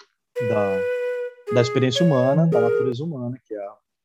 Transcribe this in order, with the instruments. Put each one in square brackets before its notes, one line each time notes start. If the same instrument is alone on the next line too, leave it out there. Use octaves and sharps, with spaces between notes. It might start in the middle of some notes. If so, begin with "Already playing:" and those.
[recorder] B4
G#4
C#5
[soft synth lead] E3
[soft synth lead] G#4 [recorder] A#4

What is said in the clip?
da, da experiência humana, da natureza humana, que é a,